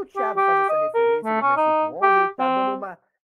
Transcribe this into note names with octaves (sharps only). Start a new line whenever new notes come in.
G4
G4
D#5
A#4
A3
C#4
D#4
G4
C4